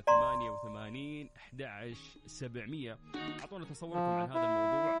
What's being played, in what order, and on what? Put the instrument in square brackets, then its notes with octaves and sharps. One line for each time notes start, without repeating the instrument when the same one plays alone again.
[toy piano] D5 A#5 C6
[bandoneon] F3
E4